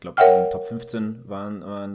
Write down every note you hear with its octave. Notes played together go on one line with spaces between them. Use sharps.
A#4 C#5 E5 F#5 G5 F6